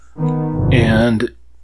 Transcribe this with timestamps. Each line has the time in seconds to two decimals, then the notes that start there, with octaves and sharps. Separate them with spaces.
0.17 D#3 B3
0.55 G1 F2 B2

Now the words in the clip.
and